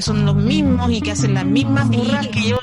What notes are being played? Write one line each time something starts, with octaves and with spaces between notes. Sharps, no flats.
G1
G3
F2
D4
C3
C#4
A2
A2
G#3
G#2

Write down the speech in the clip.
son los mismos y que hacen las mismas burras que yo.